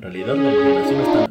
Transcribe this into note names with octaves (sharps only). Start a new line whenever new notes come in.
C#4 G#4
D4 D#4 F4